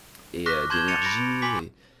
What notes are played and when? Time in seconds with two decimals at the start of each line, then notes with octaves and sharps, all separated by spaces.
0.46 C#6 D6 F6 F#6 A#6 B6
0.70 A5 C6 G6 G#6 E7 G7
0.88 A6 C#7 D#7 F7
1.02 B5 A#6 D7 F7
1.42 G#5 C6 D6 B6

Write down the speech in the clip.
et euh, d'énergie, et,